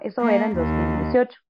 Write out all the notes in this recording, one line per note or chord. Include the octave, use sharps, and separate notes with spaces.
A#3
D#2